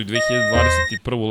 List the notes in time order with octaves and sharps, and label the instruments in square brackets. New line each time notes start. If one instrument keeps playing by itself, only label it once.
[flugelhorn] D#5 [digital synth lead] A#6
[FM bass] E2 [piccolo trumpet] C5